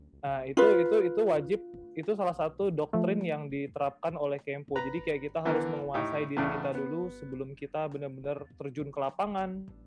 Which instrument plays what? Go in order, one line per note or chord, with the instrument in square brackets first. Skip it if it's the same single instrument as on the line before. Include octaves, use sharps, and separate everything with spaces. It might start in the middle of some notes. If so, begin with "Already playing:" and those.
[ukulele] F4 B4
[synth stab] F3 A3
[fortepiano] B4 A#5
D3 E3 B3 A#4
A2 D#4 G4
E2 A2 C#3 A3 D4
B3